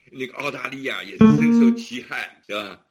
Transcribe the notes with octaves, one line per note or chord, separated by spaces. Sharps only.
A3
D3
A#3